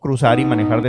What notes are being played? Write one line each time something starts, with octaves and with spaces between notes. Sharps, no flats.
B3 D#4